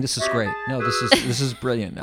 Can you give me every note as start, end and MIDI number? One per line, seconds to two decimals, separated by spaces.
0.20 0.38 60
0.20 0.38 66
0.20 0.38 67
0.20 0.38 73
0.20 0.38 75
0.20 0.38 76
0.46 0.72 68
0.46 0.72 81
0.80 1.07 66
0.80 1.07 68
0.80 1.07 71
0.80 1.07 87
0.80 1.07 88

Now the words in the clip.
This is great. No, this is this is brilliant.